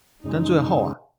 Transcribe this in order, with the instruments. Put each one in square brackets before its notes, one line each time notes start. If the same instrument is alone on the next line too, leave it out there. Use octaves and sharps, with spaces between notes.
[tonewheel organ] F#2 C#3 G#3 [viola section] D#4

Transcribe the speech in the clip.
但最后啊，